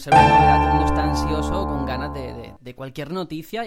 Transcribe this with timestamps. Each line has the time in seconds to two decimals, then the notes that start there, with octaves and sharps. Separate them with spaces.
0.12 D2 D3 G5 A5